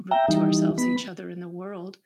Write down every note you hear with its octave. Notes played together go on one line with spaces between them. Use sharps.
E5 G5 A#5
E3 G3 D#4
B3 B5